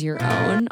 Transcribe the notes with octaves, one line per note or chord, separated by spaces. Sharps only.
E4
B2 F4
A2